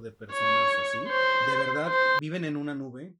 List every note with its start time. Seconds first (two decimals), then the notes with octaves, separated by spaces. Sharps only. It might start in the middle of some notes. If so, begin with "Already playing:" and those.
0.34 C#5
1.09 C5
1.88 C5